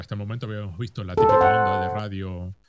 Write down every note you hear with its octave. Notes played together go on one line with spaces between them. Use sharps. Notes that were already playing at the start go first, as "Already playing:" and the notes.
A4
C5
F#5